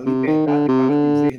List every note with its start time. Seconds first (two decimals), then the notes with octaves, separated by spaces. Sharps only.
0.06 C3
0.27 D#3
0.47 D3
0.68 C3
0.89 D3